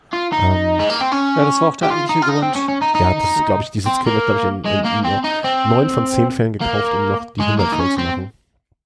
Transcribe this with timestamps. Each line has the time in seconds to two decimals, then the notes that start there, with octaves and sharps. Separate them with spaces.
0.13 F4
0.33 D#4
0.79 G#3
0.90 A#3
1.01 C4
1.12 C#4
1.83 G4
1.90 F4
2.09 D#4
2.22 F4
2.29 D#4
2.43 C4
2.55 C#4
2.68 C#4
2.82 D#4
2.95 D#4
3.86 C4
4.06 A#3
4.65 G#3
4.84 A#3
5.04 C4
5.24 D#4
5.44 C4
6.61 A#3
7.40 G#3
7.59 A#3
7.72 D#4
7.79 C#4
7.98 C4